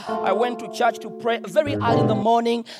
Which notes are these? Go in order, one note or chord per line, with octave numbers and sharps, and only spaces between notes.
A3 F4 F#4
G#2
G#2 B2 D3 A3 C4 G4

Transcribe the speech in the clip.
I went to church to pray very early in the morning.